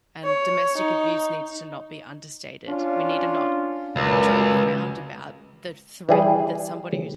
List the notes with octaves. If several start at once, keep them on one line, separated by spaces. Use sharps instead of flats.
C#5
D#4
C#4 D4 F4
C#2 F#2 A#2
E3 G3 G#4